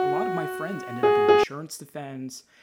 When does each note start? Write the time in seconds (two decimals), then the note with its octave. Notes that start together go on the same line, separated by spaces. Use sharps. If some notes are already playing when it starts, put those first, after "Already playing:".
Already playing: F#4
1.03 G#4
1.28 G#4